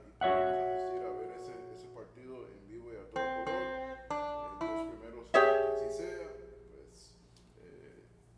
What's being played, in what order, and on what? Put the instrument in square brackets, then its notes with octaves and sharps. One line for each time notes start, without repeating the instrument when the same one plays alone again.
[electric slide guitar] F#4 C#5 E5 F#5
[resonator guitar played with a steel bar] C4
C4
D4
E4
[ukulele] G4 G#4 C#5 E5